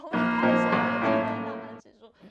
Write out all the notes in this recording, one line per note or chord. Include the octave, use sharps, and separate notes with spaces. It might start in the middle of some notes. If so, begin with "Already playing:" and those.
A#1 A#3
A#2 F3 C4 D#4
A1
A2 A3 C#4